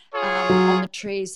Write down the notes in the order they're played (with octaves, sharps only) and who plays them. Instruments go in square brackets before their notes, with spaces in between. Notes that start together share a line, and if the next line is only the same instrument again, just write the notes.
[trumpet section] F4 G#4 C#5
[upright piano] F#3